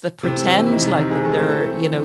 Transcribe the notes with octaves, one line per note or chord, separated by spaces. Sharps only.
A2 C3 C4
E3
A2
E3 E4
D#3 D#4
C3
D#3
C3 G#3 G#4
D#3 A3 A4
A2 C4 C5
A3 A4
E3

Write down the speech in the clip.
that pretend like that they're, you know,